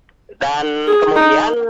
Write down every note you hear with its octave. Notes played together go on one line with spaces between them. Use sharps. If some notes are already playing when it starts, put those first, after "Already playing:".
G#4
D#4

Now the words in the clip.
Dan kemudian